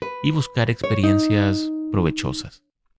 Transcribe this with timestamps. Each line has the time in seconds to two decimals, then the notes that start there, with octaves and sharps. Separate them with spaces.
0.02 B4
0.84 C#5
1.04 D#4